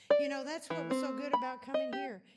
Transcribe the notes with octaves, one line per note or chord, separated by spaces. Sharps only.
D5
E3
C4
B5
D#5
G4